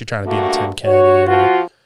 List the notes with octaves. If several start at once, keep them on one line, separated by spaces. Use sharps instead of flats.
G2 A3 A#3 F#4
F#4 C#5
F3 F4 F#4